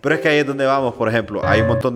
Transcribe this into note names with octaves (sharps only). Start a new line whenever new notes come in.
G4 C5
F#2 B2 D3 C#5 C6 G#6 A6